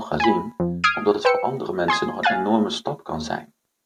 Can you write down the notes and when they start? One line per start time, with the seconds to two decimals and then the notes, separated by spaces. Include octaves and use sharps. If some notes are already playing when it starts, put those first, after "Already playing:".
0.20 G#5 B5
0.60 F2
0.84 D#6 F6 G#6 C7 D7
1.25 B4 C5 G5 E6 C#7
1.88 G#5 C6 D#6 G#6
2.23 F5 G#5 F#6 A6